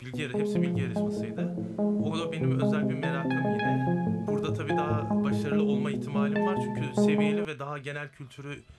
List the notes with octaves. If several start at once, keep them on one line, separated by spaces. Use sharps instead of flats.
B2
G#3
F3
A2
G#3
A2
F3
A2
G#3
A2
E3
C3
G#3
C3
E3 A5
C3
G#5
G#3
G#5
C3
F3
A2
G#3
A2
F3 G#5
A2
G#3
A2
G#3
B2
B2
G#3
G#3 A5
B2
B2
G#3
G#3